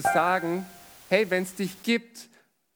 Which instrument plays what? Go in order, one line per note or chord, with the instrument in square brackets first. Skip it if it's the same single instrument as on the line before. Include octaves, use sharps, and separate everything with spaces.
[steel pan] F5 G5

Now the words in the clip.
sagen, hey, wenn es dich gibt,